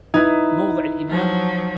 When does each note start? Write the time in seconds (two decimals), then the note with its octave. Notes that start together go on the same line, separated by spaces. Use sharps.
0.14 D#4 E4 B4 G#6
1.09 F3 F#3